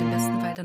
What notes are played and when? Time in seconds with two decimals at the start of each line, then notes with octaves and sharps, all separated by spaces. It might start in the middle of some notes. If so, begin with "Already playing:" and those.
Already playing: A#2 A#3 F4